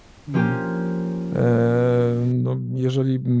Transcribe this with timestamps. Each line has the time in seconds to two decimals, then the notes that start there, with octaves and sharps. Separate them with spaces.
0.34 F3 A#3 C#4 F4 G4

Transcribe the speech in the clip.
Mm. No, jeżeli